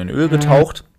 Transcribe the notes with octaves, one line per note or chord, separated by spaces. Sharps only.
D3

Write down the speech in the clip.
in Öl getaucht.